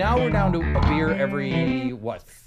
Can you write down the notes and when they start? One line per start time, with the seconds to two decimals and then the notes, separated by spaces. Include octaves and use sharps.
0.03 D2
0.16 D#3
0.31 F#1
0.60 D2
0.74 D#1
0.86 A#1
1.07 G3
1.51 E3
1.67 C4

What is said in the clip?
now we're down to a beer every what